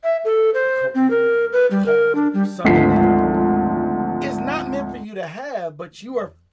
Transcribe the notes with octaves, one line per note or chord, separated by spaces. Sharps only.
E5
A4
C5
C4
A#4
B4
G3
A#4
D4
G3
G#1 D2 G#2 F3 B6 C7